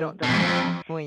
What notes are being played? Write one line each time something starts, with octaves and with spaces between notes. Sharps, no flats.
B2
F2
G#2
F2